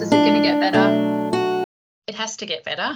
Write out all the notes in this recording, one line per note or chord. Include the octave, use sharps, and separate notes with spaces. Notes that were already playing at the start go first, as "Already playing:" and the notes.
Already playing: A2 F3 G#3
D4
B2 F#3 A3 D4
F#4